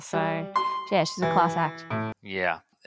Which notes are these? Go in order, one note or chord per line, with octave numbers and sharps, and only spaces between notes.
G3
C6
E3
A2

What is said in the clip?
So yeah, she's a class act. Yeah.